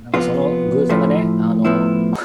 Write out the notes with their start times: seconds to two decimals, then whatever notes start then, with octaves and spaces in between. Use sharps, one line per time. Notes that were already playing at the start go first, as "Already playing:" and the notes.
0.14 F2 C3 G#3 B3 F4
0.90 A2 F3 A3
1.65 A2 F3 B3 E4